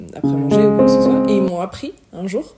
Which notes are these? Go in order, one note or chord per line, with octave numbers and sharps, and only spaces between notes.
C#3
G#3
C4
C4